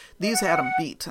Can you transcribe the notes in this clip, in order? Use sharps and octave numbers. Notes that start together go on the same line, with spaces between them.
D#5
F#5
F#5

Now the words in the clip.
These had them beat.